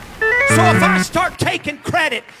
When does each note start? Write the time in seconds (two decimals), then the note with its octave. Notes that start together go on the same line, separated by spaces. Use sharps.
0.21 A4
0.32 B4
0.40 C#5
0.50 A2 D5
0.66 E5
0.74 F#3
0.82 D5